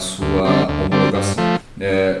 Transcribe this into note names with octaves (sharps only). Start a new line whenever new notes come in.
D2
D3 G3 C4
D2
D3 G3 C4
G2
F3 A3